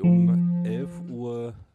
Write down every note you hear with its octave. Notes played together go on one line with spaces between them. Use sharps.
F3